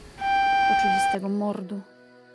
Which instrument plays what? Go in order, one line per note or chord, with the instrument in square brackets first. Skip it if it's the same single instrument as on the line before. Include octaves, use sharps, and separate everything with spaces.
[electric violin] G5